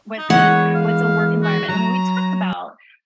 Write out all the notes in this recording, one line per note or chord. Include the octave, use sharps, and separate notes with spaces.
D#4
E3 G#3 C#5 F#5
F5
F#4
F#3 A#5